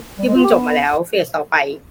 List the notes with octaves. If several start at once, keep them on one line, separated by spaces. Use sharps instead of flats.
G3
G#3
F4
G4
B3